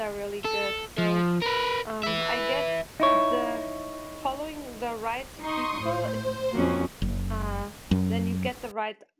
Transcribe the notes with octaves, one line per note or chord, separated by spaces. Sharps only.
A4
F3
A#4 B4
B4 E5
D#4 E4 C#5
D#4 C6 C#6 D#6
A2 C5
F2 A#3 C#4 F#4
F#1
F#2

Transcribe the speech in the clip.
are really good. So um, I guess the following the right people, it's uh, then you get the right